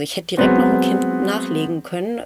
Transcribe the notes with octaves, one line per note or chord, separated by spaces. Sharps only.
F#3 G#3 B3 C4 F#4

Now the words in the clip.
ich hätte direkt noch ein Kind nachlegen können.